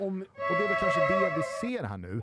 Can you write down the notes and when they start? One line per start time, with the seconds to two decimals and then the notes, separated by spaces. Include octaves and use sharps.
0.37 C#5 E5